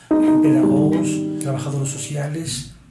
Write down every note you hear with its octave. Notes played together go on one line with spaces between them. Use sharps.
D#4
D#4
D#4
G3
D#3